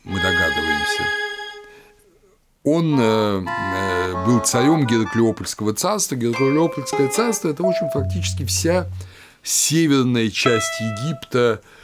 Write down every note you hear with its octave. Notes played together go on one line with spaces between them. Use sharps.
G#4 G#6
A#3
F4 A5 B5
A3 C#4
G#3 C4 C#4 G4
B4
A5 D6
C5 C6 D6
G#4
D4 G4
E5
F#2
E5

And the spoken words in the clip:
мы догадываемся. Он э, э, был царем Гераклеопольского царства. Гераклеопольское царство– это, в общем, фактически вся северная часть Египта,